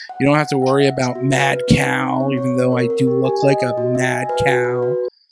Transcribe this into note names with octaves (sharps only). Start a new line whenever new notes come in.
F#5
F#5
F#5
E5
E5
E5
F#4
B4
B4
C4
D#4
C4
C#5
C#5
C4
A#4
A#4
G4
G#5
D#5
D#5
F#4
E5
G#5
B4
F#4
B4
F#4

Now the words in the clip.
You don't have to worry about mad cow, even though I do look like a mad cow.